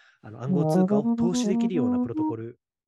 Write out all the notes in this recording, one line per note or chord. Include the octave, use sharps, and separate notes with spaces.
F#3
E3
D#3
F#3
G#3
A#3
A#3
B3
G#3
A#3
B3
D#4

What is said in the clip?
あの暗号通貨を投資できるようなプロトコル